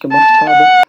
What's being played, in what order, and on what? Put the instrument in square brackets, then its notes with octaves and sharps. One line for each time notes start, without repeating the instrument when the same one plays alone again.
[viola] A5
F#5